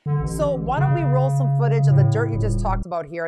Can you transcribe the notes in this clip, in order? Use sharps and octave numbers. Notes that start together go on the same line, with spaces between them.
D3
A1
C#3
A2
D#1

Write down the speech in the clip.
So why don't we roll some footage of the dirt you just talked about here,